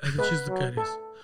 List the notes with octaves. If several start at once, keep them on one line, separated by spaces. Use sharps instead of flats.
G#3 B4
F#3
A4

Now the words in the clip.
Это чисто кариес.